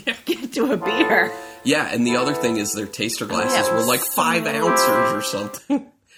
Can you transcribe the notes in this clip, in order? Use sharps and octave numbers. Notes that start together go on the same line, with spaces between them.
A2 F3 B3 F4 A4
E3 B3 E4 A4
F3 C4 E4
F3 C4 E4 G4